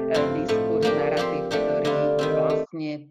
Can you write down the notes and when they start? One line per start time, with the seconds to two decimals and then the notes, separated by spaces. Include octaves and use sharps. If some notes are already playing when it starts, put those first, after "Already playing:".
Already playing: C3 A3 G4
0.14 G2 F3 C4 F4
0.48 A2 F3 A3
0.82 F3 A#3 D4 G4
1.17 F3 C4 G4 C5
1.51 F3 A3 D4 G4
1.85 D3 G3 D4 F4
2.19 D#3 G3 C4
2.50 A3